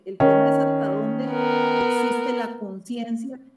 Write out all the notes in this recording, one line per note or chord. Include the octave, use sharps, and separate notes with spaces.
D#3 C#4
B3 A#4